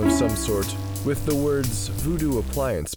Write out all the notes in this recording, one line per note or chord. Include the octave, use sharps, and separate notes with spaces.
C#4 E4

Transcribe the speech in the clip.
of some sort with the words Voodoo Appliance